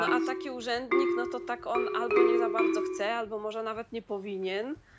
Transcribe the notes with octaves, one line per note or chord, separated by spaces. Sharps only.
E4 F#4
F4 G4
F#4 G#4
G#4
F4 G4
E4 F#4